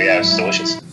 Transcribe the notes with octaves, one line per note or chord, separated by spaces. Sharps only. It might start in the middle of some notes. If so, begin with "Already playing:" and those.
Already playing: E4
G#2 F#3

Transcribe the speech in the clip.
Yeah, it was delicious.